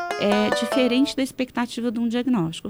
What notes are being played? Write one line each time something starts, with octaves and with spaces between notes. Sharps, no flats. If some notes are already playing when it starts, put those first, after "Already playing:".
Already playing: F4
G#4
B3
D5
A3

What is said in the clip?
é diferente da expectativa de um diagnóstico.